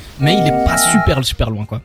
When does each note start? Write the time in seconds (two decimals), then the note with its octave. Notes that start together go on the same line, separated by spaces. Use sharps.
0.22 A#3 C4 G4 A#4 D#5 F#5
0.67 E5 G5 G#5 E6 F6 A#6